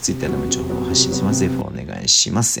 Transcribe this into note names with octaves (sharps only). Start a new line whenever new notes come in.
C3
F#3 B3 F#4
C3
F#3 B3 F#4
C3
F#3 B3 F#4
C3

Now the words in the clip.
Twitter でも情報を発信します。ぜひお願いします。